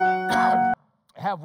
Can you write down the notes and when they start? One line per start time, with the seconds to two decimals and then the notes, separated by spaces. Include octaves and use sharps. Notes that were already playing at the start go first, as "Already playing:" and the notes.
Already playing: F#3 F#5
0.30 A#3